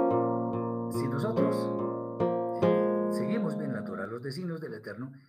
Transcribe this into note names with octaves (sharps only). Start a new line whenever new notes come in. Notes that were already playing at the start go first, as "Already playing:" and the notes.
Already playing: F3 A#3 C#4
A#2
A#2
A#2
F3 G#3 C#4
A#2
F3 A#3
F3 G#3